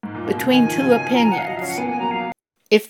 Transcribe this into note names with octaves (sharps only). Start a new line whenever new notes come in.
G#2
A#2
B2
C#3
D#3 G#5
F3
C#3
B2
F3 A#5
G#5
F#5
F5
F#3 D#5
F5
C#4
F#5
B3 G#5
A#3 G#5
F#3 A#5
F#3 F5